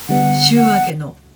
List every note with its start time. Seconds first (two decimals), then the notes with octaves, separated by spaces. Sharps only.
0.09 D3 G3 B3 F#5
0.57 F#5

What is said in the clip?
週明けの